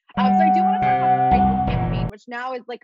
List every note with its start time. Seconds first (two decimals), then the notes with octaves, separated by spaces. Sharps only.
0.17 G3 F#5
0.82 C3
1.31 C2 F2
1.67 F1 A#2 E3